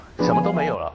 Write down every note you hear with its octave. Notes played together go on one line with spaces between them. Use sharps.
F3 B3 D4 G#4 B4
G#5
F5
E5 G#5